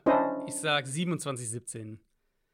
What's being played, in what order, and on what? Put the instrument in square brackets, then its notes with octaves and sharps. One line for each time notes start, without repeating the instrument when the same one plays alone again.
[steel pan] C#4 D4 E4 C5 D#5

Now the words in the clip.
Äh, ich sag 27, 17.